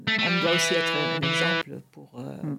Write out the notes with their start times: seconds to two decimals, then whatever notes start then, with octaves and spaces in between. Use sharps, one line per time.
0.07 A3
0.19 A3
0.27 G3
0.47 E3
1.23 E3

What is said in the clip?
on doit aussi être un exemple pour, euh, mm.